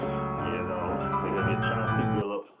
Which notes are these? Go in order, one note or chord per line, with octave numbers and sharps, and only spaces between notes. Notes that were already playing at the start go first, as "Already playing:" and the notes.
Already playing: C#2 C#3 F#3 A3 C#6 E6
G1 F#2 D3 A3
C#2 C#3 G3
E6
B5 D6
B1 A2 F#3 A3 D6 F#6
E6 G6
B1 A2 E3 A3 D6 F#6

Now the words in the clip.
You know, they gotta get Chauncey Billups.